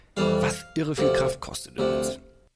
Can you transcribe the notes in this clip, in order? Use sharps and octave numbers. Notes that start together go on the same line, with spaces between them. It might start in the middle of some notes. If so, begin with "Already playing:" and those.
F2 E3 G3 F5
D2 C3 F3
D2 C3 F3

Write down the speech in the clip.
was irre viel Kraft kostet übrigens.